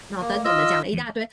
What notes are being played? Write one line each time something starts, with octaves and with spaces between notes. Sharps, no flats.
A#3
F4 D#5 E6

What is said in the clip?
然后等等的讲了一大堆。